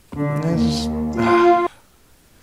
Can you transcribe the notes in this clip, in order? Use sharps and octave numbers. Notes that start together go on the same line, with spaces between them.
D3
D#2
F4